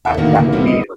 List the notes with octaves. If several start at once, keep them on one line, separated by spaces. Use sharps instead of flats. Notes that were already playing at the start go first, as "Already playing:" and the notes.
D#2 A4 E5
A2 D3 D#3 A3 A#3 F#4
A2 C#3 E3
G3 B3 C4
D#5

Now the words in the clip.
salsa, bolero,